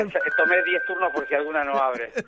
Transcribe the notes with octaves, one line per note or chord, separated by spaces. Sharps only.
F#6
G6